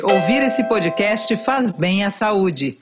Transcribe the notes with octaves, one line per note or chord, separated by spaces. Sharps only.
G4 C5 E5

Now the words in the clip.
Ouvir esse podcast faz bem à saúde.